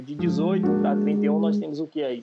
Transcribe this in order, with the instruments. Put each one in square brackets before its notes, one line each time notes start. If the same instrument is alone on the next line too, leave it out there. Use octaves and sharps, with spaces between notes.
[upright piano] F3 [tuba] G#3
[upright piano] A#3 D4 F#4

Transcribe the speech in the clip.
De 18 para 31 nós temos o que aí?